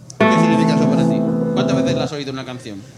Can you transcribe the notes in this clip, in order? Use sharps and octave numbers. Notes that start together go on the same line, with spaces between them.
A3 B3
E3
C3
B3
C3
E3
E3
B3
B3
C3
C3
C3